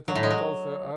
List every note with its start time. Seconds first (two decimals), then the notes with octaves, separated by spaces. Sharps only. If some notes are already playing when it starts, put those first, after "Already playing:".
0.08 F#3
0.15 A2
0.23 G#3
0.31 F#3